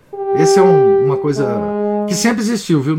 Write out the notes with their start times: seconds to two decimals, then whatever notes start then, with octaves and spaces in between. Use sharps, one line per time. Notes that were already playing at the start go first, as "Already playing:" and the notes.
0.14 G4
1.37 G#3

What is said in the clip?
Esse é um, uma coisa que sempre existiu, viu?